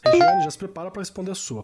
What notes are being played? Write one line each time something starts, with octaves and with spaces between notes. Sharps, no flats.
D#5
F4
F5
G5